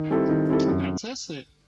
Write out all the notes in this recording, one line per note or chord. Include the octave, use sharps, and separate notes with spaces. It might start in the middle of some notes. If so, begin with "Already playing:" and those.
Already playing: D#3
G3 C4 E4 A4
D#3
G3 C4 E4 A4
F#2